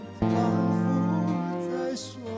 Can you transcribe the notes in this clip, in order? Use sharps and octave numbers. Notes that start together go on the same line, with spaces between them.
A2 F3